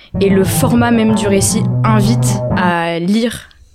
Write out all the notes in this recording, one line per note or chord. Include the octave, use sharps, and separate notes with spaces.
A2 F#3
A2 F3
E3
A2
D#3 F3
A2
A2
A2
A2 A3
A2 G#3
A2 G3
F#3 G#3
B2
B2
B2
A#3
B2 G3 A3
B2 A#3
G3 A3
B2
A2 F#3 G#3